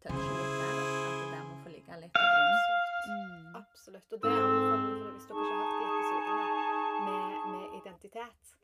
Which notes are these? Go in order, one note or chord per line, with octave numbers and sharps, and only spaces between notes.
C#3 E4 G#4 C5
F5
G#2 C4 A4 E6
D#4 G#4 A5 C#6